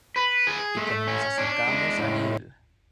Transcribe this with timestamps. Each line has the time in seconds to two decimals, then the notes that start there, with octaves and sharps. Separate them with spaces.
0.16 B4
0.47 G#4
0.77 A3
1.07 C#4
1.38 D4
1.68 G#3
1.98 A2